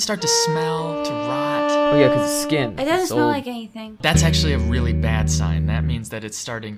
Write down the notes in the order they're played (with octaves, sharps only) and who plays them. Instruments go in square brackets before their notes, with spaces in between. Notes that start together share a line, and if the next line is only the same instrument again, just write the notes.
[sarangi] A#4
D4
[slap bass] D#2 D#3 F#3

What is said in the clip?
start to smell, to rot. Oh yeah, because it's skin. It doesn't It's smell old. like anything. That's actually a really bad sign. That means that it's starting